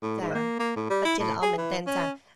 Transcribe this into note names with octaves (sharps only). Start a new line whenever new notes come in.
A2
G#2
A#3
A#3
A2
G3
E4
A2
G#4
E3
C#4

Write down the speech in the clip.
ចាពិតជាល្អមែនតែនចា